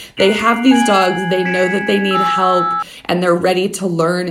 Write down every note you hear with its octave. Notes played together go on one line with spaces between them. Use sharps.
A#5 F#6 C7 D7 F7 F#7
G#5 G#6 C7 D7 F#7
G#6 B6 C#7 D7 E7
G#5 E6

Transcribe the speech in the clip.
They have these dogs, they know that they need help, and they're ready to learn